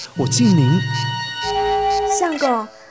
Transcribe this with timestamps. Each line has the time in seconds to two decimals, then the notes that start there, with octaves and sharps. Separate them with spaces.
0.16 A#2 C#3 F3 A#5 F#6 A#6
1.44 A1 G#4 G5